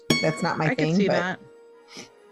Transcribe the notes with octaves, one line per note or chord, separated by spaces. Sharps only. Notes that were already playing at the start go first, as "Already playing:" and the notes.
C#6